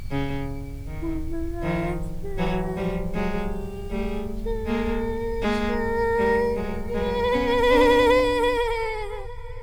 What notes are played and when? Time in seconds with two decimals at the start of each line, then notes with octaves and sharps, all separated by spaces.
0.11 C#3
0.87 D#3
1.63 D#3 F3
2.38 E3 F#3
2.77 F3 G3
3.14 F#3 G#3
3.91 G3 A3
4.66 G#3 A#3
5.42 G#3 A#3
6.18 G3 A3
6.56 F#3 G#3
6.94 F#3 G#3
7.33 B3 C#4
7.70 C4 D4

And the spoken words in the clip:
我们来自明之深渊。